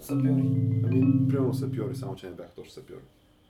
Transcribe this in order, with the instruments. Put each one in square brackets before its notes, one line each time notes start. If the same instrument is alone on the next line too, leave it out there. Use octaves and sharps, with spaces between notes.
[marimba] C3 C#4
C4
E3
A2
A2
A2
E3
C4
C3 C#4